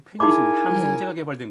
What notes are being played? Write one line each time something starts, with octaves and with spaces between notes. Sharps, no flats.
D#4 E4 G#4 A#4 G#5 D6